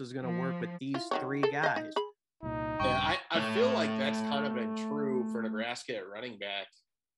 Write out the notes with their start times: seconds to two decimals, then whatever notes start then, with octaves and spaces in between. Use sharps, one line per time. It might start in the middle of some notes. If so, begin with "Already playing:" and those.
0.23 F3
0.94 E4 F4
1.11 D#3 F#3 C#5
1.43 G#4 A4
1.63 D#5 F5
1.76 D#4
1.96 G#4 B5
2.43 C2 A#2 D#4
2.80 A#1 G2 C#3 G5 C#6
3.35 A3 C#5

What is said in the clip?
is going to work with these three guys. Yeah, I, I feel like that's kind of been true for Nebraska at running back